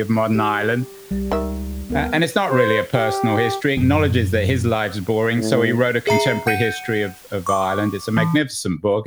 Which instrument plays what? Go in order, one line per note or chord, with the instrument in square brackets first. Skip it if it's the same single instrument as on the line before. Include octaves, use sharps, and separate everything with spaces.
[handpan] G4
[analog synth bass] C2 [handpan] G3
[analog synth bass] C#2 [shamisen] D#3 E5
[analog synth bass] D2 [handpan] B3 A#4
[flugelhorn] C5
G4
[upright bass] A1 F#2
[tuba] A2
[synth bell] G#4 E5 A#5 C7
F#5 G6 C#7 D#7
C#6 D6
E3